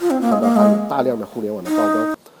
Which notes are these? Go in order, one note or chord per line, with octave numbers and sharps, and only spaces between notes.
F4
C4
A#3
G#3
A#3
G#3
D#4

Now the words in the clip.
看到他有大量的互联网的曝光。